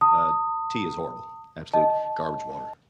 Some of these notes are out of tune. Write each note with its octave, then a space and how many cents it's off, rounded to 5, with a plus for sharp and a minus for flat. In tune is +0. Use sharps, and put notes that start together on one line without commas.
A5 +40 D#6 +0
D#5 +0 A5 -10